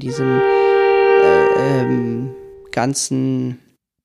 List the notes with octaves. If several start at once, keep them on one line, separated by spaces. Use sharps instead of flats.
G4 A#4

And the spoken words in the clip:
diesem äh, ähm, ganzen